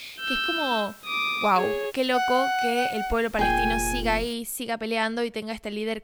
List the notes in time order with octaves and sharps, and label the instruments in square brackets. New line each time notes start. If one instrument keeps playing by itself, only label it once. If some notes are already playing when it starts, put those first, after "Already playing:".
[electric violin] E6 G6
D6 D#6
G#4 C#5
[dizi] F#5
[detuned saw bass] F1 [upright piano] A#2 [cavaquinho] G#4 G5 [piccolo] G#5